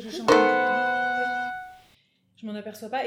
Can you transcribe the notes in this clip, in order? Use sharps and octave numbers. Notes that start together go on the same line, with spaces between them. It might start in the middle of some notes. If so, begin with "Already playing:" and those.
D#3 A3 B3 C5 F#5